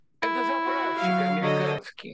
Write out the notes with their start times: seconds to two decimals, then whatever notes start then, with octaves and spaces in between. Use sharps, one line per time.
0.22 E4
0.64 F#4
0.98 F#3 F5
1.42 D3 F#3 A4 D#5